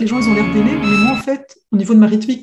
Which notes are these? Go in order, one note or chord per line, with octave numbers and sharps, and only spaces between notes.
D#2 C#3 G#3 C#6
E6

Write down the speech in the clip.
les gens, ils ont l'air d'aimer, mais moi, en fait, au niveau de ma rythmique